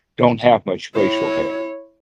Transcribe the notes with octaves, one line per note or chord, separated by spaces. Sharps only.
E4 C#5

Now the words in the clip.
don't have much facial hair.